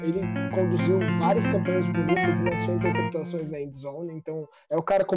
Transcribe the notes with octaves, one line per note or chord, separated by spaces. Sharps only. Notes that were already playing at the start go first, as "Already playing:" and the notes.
Already playing: F3
A2
C#4
A2
F3 C4
A3
F3
A#3
A2
C4
F3 C#4
F3
F4
F#4
A2 F4
A#4
A2 A4
F3 A4
A#4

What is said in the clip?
Ele conduziu várias campanhas bonitas e lançou interceptações na endzone, então é o cara com